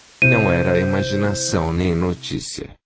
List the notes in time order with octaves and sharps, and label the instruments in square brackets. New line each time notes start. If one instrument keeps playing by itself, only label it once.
[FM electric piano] C3 E4 [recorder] C5 [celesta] D#7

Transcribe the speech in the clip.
Não era imaginação nem notícia,